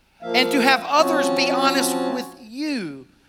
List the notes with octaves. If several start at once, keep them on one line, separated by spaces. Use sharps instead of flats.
F3 A#3 E5 F5
F3 C4 C#4 F#4 C#5 A5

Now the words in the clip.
and to have others be honest with you